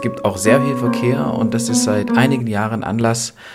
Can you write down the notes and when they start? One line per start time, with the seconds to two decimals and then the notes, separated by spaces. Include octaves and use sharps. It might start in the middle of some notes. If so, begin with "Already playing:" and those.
Already playing: C#4 D#4
0.45 B3 C#4
0.86 A#3 C4
1.68 B3
2.09 A#3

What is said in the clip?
gibt auch sehr viel Verkehr und das ist seit einigen Jahren Anlass